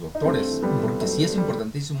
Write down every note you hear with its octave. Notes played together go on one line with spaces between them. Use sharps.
D#4
G2 A3 C4
E3
G3 B3
E3
G2 F#3 A3
G2
G3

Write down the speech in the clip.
doctores, porque sí es importantísimo